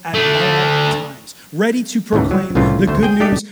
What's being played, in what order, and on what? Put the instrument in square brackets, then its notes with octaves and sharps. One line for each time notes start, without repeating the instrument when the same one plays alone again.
[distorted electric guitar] A3 D4
[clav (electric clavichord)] D#2 A2 C#3 E3
F#3 G3
C2 A2 C#3 E3 F4
D2 A3 C5
G#4 G5
A3 D4 G4 A4 D#5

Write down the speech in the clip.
at all times, ready to proclaim the good news